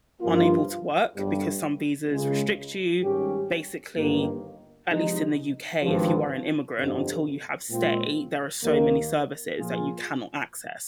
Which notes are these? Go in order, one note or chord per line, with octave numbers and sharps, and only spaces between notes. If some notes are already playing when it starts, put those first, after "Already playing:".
G2 F3 A#3 F4
G1 G2 G3
C#2 C#3 G#3
G#1 G#2 G3 C#4 G4
G1 G2 D#3 A#3
C2 C3 F3 G#3 D#4
G#1 G2 F3
G1 F2 C3
A#2 G#3 C4 F4
D#2 D#3 A#3
A#2 F3 A#3 F4 G#4